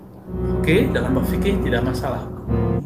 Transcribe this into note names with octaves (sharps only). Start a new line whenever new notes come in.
F1 B1 F2 F#3
C#2 A2 F3 A#3 B3